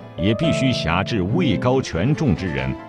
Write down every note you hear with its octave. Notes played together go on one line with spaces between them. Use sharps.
D5
D#5
C#3 E3 A3 E5
B2 G3 C4